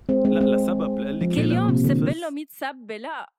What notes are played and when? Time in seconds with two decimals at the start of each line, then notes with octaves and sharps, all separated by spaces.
0.09 G#3 C4
0.25 G#3 C4
0.40 G#3 C4
1.21 F3
1.37 A#2
1.53 A#2
1.69 C3
1.84 D3